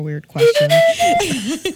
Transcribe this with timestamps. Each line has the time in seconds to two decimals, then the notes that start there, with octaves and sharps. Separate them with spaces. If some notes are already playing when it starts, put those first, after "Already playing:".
0.39 A#4
0.55 D5
0.70 E5
0.99 F5